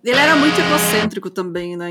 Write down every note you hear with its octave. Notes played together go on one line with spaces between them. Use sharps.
F2 G#3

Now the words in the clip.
Ele era muito egocêntrico também, né?